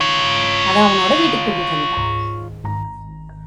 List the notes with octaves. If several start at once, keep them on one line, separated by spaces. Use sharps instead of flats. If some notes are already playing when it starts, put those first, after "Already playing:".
F4 C#5